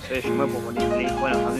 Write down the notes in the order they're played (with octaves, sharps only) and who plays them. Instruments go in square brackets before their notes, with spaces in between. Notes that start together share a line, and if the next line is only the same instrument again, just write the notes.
[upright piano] A#2 G#3
A#2 G#3 F5
D#5
F5
G#5
A#2 G#3 F5